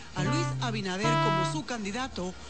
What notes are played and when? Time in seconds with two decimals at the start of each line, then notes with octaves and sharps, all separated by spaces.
0.18 D3
0.25 C3 D4
1.04 D3 E4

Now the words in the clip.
a Luis Abinader como su candidato